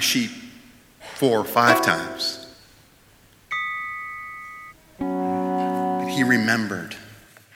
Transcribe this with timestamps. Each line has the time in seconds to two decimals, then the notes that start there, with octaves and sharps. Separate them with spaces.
1.67 C3 E4 F#4
3.51 D#6 B6 C#7
5.01 F#3 B3 C#4